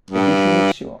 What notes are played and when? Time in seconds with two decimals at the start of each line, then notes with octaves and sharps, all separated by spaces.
0.11 G2